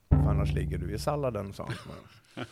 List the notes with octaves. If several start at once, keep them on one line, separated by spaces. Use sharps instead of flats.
C2 F2 D3 C4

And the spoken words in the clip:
För annars ligger du i salladen, sa.